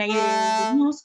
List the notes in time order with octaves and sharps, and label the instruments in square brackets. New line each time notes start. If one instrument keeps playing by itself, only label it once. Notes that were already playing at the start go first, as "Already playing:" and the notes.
[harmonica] A3 A4